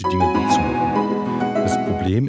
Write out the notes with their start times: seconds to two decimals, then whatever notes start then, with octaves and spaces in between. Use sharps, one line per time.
0.04 F#3 B5
0.20 F#3 G#5
0.34 G#2 B5
0.49 E2 G#5
0.66 B2
0.80 E2
0.95 G#3 B5
1.11 G#3
1.26 B2
1.40 G#3 F#5
1.55 G#3 E5
1.71 B2 F#5
1.86 G#3